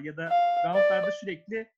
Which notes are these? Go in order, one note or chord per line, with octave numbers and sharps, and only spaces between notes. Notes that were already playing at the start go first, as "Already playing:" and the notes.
F5
D5